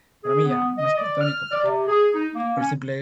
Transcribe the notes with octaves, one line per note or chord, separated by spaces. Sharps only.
G#4
B3
D#5
D5
F6
D5
C3
G#4
D#4
A#3
C#4